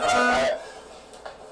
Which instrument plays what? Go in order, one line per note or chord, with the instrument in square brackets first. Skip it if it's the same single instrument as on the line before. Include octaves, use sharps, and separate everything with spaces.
[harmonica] D#5
F5
B3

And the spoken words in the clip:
I, I,